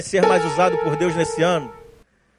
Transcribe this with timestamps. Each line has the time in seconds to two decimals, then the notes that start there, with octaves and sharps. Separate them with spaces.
0.23 A4 A#4 G#5